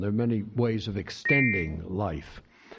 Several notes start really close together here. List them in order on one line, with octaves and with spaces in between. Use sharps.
A#6 D7 C7